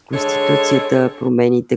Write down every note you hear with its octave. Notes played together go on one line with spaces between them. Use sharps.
D3 G#3 A4 C#5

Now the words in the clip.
Конституцията, промените,